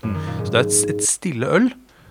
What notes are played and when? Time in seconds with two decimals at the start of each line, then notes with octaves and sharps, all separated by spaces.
0.03 F#2
0.15 D#3
0.27 A#2
0.38 G#2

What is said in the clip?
Mm. Så det er et, et stille øl.